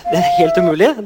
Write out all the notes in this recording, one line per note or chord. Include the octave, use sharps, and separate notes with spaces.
F5
E5
F5
E5